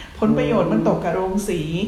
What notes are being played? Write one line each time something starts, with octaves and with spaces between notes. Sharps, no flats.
D3
E3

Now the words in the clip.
ผลประโยชน์มันตกกับโรงสี